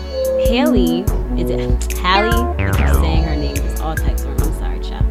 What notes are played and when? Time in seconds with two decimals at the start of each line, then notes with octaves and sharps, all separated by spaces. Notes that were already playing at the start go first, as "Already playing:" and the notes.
0.13 C5
0.54 B3
1.27 B2
2.15 F4
2.59 G2
2.78 C#2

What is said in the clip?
Haley, is it Hallie? I keep Hallie. saying her name. There's all types of I'm sorry, child.